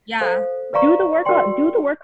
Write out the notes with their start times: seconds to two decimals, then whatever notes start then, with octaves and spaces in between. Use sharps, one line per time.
0.21 A4 C5 F5
0.73 B4 D5 F5 A#5 C#6
1.25 F#4 A#4 D5 G5 C6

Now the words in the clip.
Yeah. do the work on do the work